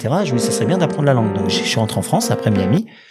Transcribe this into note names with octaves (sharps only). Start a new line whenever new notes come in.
G3 A3
A#3 C4
G#3 A#3
F#3 G#3
F3 G3
F3 G3
F#3
F3 G3
G#3 A#3
A3 B3
B3
A#3 C4
C4
A3 B3